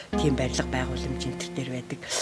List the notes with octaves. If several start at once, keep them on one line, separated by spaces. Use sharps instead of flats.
C#2 F3 G#3 B3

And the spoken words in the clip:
тийм барилга байгууламж энэ төр дээр байдаг.